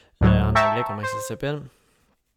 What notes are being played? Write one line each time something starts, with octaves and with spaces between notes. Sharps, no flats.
D2 A2 F#3
E5 G5 A5 A#5 C#6
C5